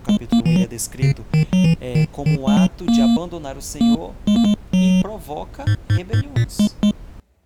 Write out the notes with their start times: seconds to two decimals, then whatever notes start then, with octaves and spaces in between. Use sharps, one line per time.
0.09 G#3
0.32 A#3
0.46 E3
0.56 F#3
1.02 C#3
1.34 D#3
1.53 F#3
1.64 E3
1.95 D#3
2.26 D#3
2.47 G#3
2.57 F#3
2.88 A#3
3.81 A#3
4.27 G#3
4.36 A#3
4.44 G#3
4.73 F#3
5.67 G#2
5.90 G#2
6.13 G#2
6.36 A#2
6.59 G#3
6.83 G#3